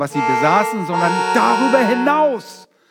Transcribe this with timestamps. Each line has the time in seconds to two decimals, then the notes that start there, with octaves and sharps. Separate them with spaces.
0.13 A#3 A4
0.92 F#3 A4 A#4